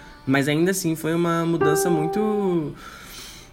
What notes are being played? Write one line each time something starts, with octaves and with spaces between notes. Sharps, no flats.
G4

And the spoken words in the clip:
Mas ainda assim foi uma mudança muito